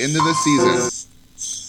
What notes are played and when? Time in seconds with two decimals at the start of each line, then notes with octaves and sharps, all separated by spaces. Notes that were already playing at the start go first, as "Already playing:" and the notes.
0.20 C6
0.58 B2 F3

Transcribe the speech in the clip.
end of the season,